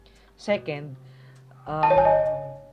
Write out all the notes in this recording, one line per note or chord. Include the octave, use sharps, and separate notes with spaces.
A5
C#5
G#5
D#5